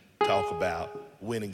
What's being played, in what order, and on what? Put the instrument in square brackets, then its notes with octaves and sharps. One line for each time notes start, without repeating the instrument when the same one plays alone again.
[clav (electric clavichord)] G#4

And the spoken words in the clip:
talk about winning